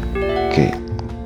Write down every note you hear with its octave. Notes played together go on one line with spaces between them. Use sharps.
G4
D5
E5
F#5